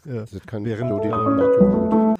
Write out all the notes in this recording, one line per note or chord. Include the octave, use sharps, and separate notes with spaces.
E5
A4
D#6
C#4
B4
B1
A3
A3